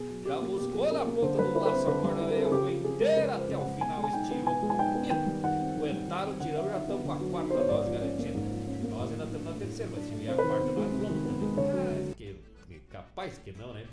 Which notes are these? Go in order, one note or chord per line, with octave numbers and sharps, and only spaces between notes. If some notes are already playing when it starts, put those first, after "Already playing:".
Already playing: B2 G#4
F#3
C#4 G4
A#3
B2 G4
F#3 G#4
C#4 A#4
A#3
D3 C5
G3 B4
E4 B4
B4
C4 C5
D3 B4
G3
E4
A#4
C4 A4
G#4
C#3 G4
F3 G4
C#3 G#4
G#3 A#4
C#3 B4
F3
C5
C#3
G#3 F#5
B2 G#5
G#3
G#5
D#4 G5
B3
B2 G#5
G#3
G#5
D#4 G5
B3
D#3 G5
G3
D#3 F#5
C4
D#3
G3
D#3
C4
D3 F#5
F#3 E5
D#4 E5
B3
D3
F#3
D#4
B3 C5
C#5
G#2 D5
F3
C#4
A#3
G#2
F3
C#4
A#3
A2
F#3
D4
A3
A2
F#3
D4
A3
C3 C5
B4
D#3
C5
B3
G#3
C3
D#3
B3
G#3
D3 C#5
F#3
D3